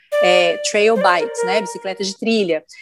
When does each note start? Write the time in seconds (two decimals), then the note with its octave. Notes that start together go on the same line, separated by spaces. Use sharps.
0.12 D5
0.95 C5
1.01 D5
1.19 A#4
1.36 A#4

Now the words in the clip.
é, trail bikes, né, bicicletas de trilha.